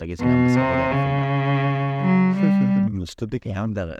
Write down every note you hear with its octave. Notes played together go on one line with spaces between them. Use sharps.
B2
C3
C#3
F#3
G3